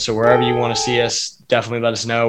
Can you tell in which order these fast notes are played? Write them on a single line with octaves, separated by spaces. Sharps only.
G#4 A4 G5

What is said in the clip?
So wherever you want to see us, definitely let us know.